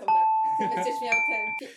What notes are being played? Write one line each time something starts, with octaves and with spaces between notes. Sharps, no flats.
A5
D7